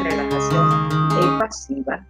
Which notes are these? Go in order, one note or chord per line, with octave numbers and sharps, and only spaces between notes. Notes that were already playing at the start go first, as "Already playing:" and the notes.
Already playing: C#4
G#3
C#3
D#3
A#3
D#3
G#3 D#4
C#4